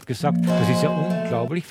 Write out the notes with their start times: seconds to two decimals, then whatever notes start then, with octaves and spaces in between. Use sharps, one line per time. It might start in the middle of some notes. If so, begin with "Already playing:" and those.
0.20 F3 A#3
0.47 G#3 F#4 C5
1.10 A3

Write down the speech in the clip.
hat gesagt, das ist ja unglaublich,